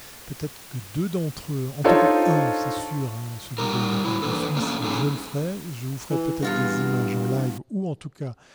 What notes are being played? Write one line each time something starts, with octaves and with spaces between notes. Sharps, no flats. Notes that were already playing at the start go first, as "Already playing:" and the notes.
D4 D#4 F4 A4 C5 C#5
G3 D#4 G4 A#4
F#3 E4
E3 A#3 D4 A4
A3 A#3 C#4 D4
F#3 C#4 D#4 G#4 A4 C#5
E3
E2 G2 F4 F#4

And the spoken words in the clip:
peut-être que deux d'entre eux, en tout cas un, c'est sûr, hein, celui de, de, Suisse, je le ferai. Je vous ferai peut-être des images en live ou en tout cas,